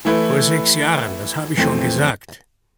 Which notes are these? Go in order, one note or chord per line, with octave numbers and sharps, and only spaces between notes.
E3 A3 E4 B4
F2 E3 A3 C4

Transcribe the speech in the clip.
Vor sechs Jahren, das habe ich schon gesagt.